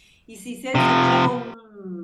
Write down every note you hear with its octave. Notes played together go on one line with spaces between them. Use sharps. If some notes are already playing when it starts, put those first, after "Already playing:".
C3 F3